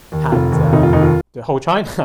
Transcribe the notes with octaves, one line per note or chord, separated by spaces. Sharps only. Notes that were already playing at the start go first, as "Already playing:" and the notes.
D#2
F1 F4
D#2
F1 D#4
F4
D#2 D#4
F4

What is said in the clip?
had um, the whole China,